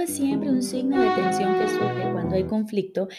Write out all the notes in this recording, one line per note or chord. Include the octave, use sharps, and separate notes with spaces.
G2
E3 G#3
G3
B3 D4
G#2 F#4
D#3 G#3 C4
F3 F#4
A#3 D#4 G#4
B2
G#3 B3 E4
E2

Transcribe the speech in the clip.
es siempre un signo de tensión que surge cuando hay conflicto